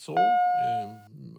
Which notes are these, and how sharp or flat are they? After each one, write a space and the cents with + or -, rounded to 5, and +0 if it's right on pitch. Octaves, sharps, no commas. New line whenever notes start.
F5 +45